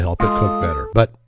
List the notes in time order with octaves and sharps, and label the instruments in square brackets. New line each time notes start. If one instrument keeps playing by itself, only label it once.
[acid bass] G#3 [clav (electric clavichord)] F4 [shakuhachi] A4 [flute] D#6